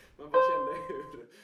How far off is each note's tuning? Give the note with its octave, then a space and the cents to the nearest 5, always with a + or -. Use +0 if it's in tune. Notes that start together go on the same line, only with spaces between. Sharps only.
C5 -10